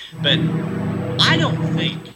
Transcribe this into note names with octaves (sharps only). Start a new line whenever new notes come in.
G2 B2 D#3 E3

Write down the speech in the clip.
But I don't think